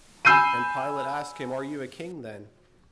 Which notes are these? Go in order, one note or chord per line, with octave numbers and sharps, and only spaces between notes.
G#5 B5 E6 G6 C7 D#7